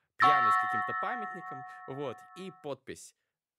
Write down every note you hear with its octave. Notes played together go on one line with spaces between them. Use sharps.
F#5 C#6 E6 A6 A#6